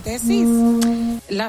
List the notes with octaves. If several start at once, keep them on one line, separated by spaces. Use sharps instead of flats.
A#3